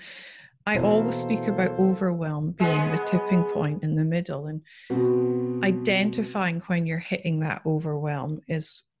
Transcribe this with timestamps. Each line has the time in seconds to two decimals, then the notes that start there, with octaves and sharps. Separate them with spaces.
0.75 D#2 B2 E3 A#3 E4 A4 C5
2.60 G#3 B3
4.90 B2 B3 C4 F#4